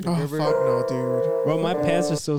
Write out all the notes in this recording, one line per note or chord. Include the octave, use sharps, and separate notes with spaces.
E3 A#4 C5
D3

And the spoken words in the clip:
the oh Gerber? fuck no, dude. Bro, my Fucking- pants are still